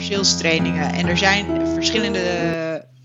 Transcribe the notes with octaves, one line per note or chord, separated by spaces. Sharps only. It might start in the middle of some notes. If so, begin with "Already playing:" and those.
Already playing: F2
F2
F2
E2
E4
A#3
E3